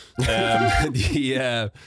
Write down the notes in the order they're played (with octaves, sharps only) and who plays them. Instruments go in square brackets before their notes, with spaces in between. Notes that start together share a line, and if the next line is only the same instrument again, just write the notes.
[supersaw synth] F5 G5